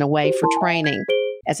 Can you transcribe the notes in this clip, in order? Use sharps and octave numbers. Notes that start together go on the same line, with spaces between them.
F#4 G4 C5
E4 A#4 A5 C6
E5 G#5
G#6 B6
G#4 C5 D7 G7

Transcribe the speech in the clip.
away for training. As